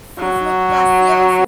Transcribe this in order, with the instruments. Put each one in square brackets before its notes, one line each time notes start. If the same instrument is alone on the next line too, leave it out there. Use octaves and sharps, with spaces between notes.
[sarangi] F#3